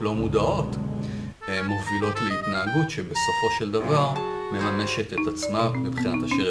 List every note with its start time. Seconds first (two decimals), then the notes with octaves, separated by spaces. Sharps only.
0.15 G1 C#2 B2 D3 F#3 G#3
1.42 A4
1.56 C#4
1.69 A5
1.87 A#5
2.02 G4
2.15 A4
2.30 D#5
2.42 D#5
2.54 F5
2.67 G5
3.15 A#5
3.80 A#1 A#2 F#3 D4
4.16 F#4 G#4 A5
4.59 G3 C5 C#5
5.18 D#4
5.43 D5
5.59 B2
5.75 C4
5.98 B3
6.14 D#4
6.31 C#4